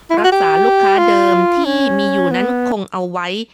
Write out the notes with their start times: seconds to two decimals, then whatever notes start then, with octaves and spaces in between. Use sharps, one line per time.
0.10 E4
0.18 F4
0.24 F#4
0.32 G4
0.98 F4
1.65 C#4
2.31 B3